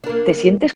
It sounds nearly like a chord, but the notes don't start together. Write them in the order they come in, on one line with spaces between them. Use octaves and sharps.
D4 A#4 A#3